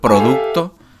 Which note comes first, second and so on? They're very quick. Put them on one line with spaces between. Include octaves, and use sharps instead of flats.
G#5 G4 A4 F5 E5